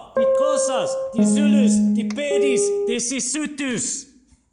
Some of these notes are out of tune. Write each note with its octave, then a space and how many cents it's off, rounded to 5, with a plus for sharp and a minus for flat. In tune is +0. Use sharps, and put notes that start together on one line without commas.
C5 +25
G#3 +15
G#4 -45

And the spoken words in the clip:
die Khoisas, die Zulus, die Pedis, die Sesotho's,